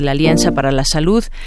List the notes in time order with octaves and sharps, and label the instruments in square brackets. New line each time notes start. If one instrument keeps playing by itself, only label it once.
[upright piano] A#2 F3 A#3 D4